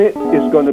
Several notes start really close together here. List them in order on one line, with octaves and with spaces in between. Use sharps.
D4 G#4 B3 E5